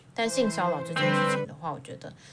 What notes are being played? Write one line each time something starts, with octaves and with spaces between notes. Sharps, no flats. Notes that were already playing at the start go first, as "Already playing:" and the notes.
E3 C5
D3 G3 C4 B4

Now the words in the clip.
但性骚扰这件事情的话，我觉得